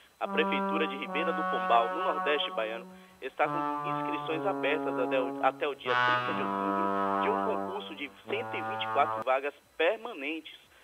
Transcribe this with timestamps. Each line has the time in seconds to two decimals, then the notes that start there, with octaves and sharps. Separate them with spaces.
0.25 G3
1.05 F#3
3.45 D3
3.85 D3
4.26 C#3
5.87 B2
6.27 G2
8.27 A2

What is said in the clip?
A Prefeitura de Ribeira do Pombal, no Nordeste Baiano, está com inscrições abertas até o dia 30 de outubro de um concurso de 124 vagas permanentes.